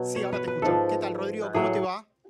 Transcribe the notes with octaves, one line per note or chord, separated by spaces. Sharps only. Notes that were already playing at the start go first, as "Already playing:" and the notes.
Already playing: B2 F#3
C#5
B4
B4
G#2 F3 A4
A2 F#3 G#4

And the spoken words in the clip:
Sí, ahora te escucho. ¿Qué tal, Rodrigo? ¿Cómo te va?